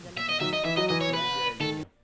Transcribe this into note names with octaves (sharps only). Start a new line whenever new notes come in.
E5
D#5
D#3 F#3 E5
D#5
E3 E5
F#3 D#5
E3 D#5
C#5
B4
D#3 A4